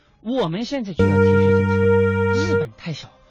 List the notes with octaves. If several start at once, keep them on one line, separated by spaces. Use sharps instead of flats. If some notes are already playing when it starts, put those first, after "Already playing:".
G2 A#4